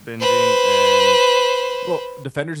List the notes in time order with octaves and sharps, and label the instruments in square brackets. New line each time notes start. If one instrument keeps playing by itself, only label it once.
[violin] B4 C5